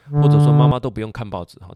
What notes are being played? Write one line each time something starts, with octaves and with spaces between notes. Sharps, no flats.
D3